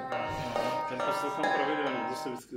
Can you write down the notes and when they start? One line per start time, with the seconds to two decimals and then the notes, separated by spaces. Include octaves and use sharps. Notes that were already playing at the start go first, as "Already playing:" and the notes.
Already playing: C4 G5
0.12 D#3
0.56 D#4
1.00 G3
1.43 C4 G#5
1.87 D#3